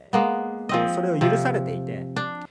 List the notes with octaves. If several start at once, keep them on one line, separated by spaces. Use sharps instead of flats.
G#3 A#3 B3
F3 C4 D#5
C3 F3
D4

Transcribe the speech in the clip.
こうそれを許されていて、